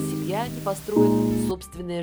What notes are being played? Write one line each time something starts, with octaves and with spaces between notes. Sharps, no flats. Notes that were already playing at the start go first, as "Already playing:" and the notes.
Already playing: D#3 G#3 C4 G4
A#2 G#3 D#4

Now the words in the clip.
семья не построит собственное